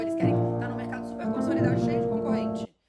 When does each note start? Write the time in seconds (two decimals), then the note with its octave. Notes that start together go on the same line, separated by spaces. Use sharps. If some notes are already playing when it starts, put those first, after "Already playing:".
Already playing: E4
0.20 A#1 A#2 F3
1.24 A3
1.36 C4
1.47 E4
1.58 C2 A#2 F3 F4
1.70 F4
1.82 A#3
1.93 A#3
2.11 A3
2.28 A3